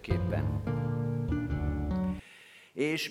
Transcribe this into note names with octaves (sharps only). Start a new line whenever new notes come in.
A1 F#2 E3 F3
D2 G#2
A#2 D3 A#3
D#2 A#2 D4
F#1 D2 D3 D4
F#3